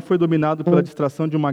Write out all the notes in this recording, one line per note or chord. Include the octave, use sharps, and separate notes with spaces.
F3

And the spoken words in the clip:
foi dominado pela distração de uma